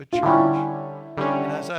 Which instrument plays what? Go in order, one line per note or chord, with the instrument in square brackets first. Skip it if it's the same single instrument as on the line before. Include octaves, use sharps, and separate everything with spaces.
[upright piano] F4
[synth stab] D3 G3 C#4 [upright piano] E4
[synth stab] D3 G3 C#4